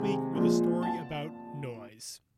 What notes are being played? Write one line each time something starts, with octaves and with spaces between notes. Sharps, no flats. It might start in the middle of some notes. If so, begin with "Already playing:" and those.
Already playing: C3 D#3 G#3 G#5
A#2 F3 G#3
A5